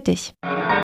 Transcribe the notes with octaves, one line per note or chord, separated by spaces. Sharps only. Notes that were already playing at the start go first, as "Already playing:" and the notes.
F2 C#3
E2 A2 D#3
D3 G3 B3 A#5